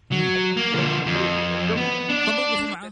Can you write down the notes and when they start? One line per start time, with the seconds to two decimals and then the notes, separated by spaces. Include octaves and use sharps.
0.12 F#3
0.57 A#3
0.74 D3 F3
1.06 F2
1.77 B3
2.09 D4 D5